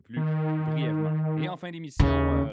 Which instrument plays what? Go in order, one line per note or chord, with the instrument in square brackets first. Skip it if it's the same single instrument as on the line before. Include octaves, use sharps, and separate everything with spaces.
[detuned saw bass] D#3
[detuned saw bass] D#2 [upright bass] C#3